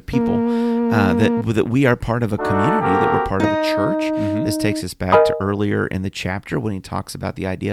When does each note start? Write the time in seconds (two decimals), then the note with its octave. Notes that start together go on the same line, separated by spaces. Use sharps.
0.13 A#3
2.39 A3 D4 D#4 F#4 A4
2.80 A#3 C4 F#4 G4 A4 A#4
3.40 D#4 D#5
5.12 A#4 D#5 G#5 B5 D#6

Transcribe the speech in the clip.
people. Uh, that that we are part of a community, that we're part of a church. This takes us back to earlier in the chapter when he talks about the idea